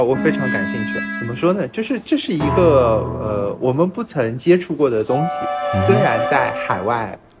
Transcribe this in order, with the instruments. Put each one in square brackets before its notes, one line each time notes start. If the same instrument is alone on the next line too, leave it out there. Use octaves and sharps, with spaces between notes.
[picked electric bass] G#3 C#4 [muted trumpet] E4
[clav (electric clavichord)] B1 E2 C3 E4
[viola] C4 D5 [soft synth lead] F#5